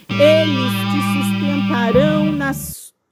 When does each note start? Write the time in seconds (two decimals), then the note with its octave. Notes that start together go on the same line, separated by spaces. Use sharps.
0.11 A2 G3
1.94 D2 E3 F#3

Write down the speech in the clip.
Eles te sustentarão nas